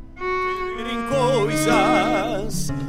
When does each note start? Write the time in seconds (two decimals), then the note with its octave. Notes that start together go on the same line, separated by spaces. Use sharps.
0.19 F#4
0.76 A#3
1.48 D#4